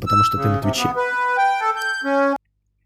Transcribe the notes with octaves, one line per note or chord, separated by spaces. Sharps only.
E6
C#3
C3
B3
B4
G5
A4
G6
C#4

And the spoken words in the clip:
потому что ты на Твиче.